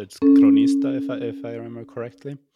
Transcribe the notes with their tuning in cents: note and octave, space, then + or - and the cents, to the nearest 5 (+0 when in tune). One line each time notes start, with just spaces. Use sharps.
C#4 +0 A4 +0